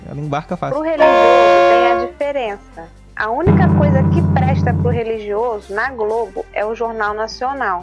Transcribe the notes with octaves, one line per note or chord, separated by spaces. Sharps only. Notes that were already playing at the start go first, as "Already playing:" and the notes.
F4 C#5 D#5 A#5
F#2 D3 E3 G3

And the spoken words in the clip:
Ela embarca fácil. Pro religioso tem a diferença. A única coisa que presta pro religioso na Globo é o Jornal Nacional.